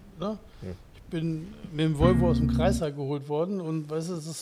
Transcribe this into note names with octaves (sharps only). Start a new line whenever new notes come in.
C#2 C3 A#3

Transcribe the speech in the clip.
Ne? ja. ich bin mit dem Volvo aus dem Kreißsaal geholt worden und weißt du, es ist